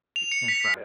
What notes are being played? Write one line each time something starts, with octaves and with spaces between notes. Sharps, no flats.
F7
C#7
B6